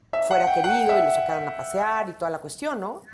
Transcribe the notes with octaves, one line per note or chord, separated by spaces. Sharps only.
E5
F#5
G5
F#5
E5